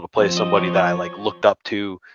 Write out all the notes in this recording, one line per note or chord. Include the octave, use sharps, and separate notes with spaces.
F3 C4
D#5
F3 C4 C#5
C#5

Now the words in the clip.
to play somebody that I like looked up to,